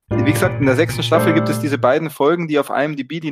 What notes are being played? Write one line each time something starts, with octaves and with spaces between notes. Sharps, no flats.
A2 G3 D4 F4
A2
A#2
A#2
A#2
A2 G3 D4 A4 C5